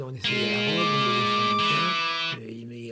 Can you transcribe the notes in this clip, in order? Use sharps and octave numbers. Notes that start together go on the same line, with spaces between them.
G#3 A#3 F4
D6
E3